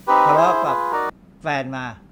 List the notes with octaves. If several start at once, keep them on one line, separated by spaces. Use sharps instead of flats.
C4 D#4 G4 B4
E4 G#4 C5
F4 G#4 B4
D#4 F#4 A#4 D5